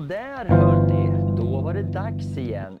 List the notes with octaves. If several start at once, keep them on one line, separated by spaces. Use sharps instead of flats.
G1 E3 F4 C5